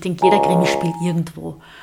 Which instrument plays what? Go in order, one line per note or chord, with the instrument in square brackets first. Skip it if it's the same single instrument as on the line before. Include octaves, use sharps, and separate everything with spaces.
[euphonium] C#2 [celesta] G#5 A#5